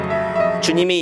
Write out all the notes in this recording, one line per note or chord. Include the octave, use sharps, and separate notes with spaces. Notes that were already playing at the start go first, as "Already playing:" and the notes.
Already playing: F2 C#3 F#3 A3 D#5
E5
E5
D#5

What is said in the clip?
주님이